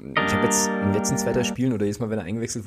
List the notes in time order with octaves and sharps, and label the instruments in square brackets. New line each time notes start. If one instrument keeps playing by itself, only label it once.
[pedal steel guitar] G3 A#3 D4 A#4 D#5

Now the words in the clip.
ich habe jetzt in den letzten zwei, drei Spielen oder jedes Mal, wenn er eingewechselt